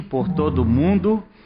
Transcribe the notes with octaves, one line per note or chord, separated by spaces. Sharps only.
F#3
D#3
F#2
F2